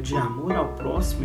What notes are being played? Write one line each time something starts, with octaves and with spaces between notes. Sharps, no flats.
F4 B5 D#6
F4 F#4 G#4 A4 D#5 F#5
B4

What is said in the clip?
de amor ao próximo